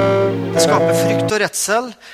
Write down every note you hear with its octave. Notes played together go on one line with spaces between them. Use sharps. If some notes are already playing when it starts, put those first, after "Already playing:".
Already playing: A2 F3 G3 C#4 G4 A#4
A#2 E3 F3 C#4
D3
E3